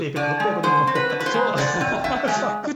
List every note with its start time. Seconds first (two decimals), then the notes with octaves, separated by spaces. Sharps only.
0.16 D3 D5
0.40 G#3
0.63 D3 C5
0.87 C4
0.95 B4
1.10 D3
1.20 B4
1.26 C5
1.34 G#3
1.58 D3 D5
1.81 C4
2.04 D3 E5
2.28 G#3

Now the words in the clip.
Baby 그거 빼고는 뭐저그